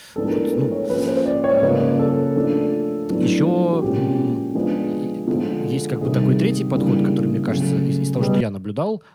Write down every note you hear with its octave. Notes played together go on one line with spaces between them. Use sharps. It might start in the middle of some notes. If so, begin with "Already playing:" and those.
A2 F3 G#3 B3 D4 A4
A#4
A4
B4
C#5
F3 A#3 C#4 B4
C5
D5
C#5
C#3 F3 A#3 C#4 B4
A4
F3 A3 D4
A2 F#3 B3 D4
F#4
A#2 F3 G#3 C#4 G4
F3 G#3 B3 D4
D3 F3 G#3
C3 D#3 G3 G#4
C#3 E3 G3 A#3 D4 G#4
C#3 F#3 A3
B2 G3 B3 G#4